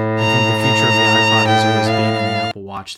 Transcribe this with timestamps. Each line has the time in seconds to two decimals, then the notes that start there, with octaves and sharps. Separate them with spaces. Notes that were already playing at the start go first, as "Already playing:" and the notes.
Already playing: A2
0.20 A#5
0.62 A#5
1.48 G5
1.90 F5